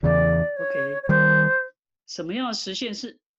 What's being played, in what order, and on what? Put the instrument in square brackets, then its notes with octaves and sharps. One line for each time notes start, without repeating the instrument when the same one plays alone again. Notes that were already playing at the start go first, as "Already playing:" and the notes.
[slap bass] E2 C#3 E3 [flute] D5
[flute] C#5
C#5
[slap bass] D#3 G3 [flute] C5